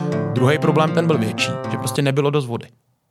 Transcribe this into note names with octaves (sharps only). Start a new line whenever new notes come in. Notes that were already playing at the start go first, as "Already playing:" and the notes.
Already playing: D3 F3
A2
C3 C4
F3
A#2 F3
A2
C3 C4
A2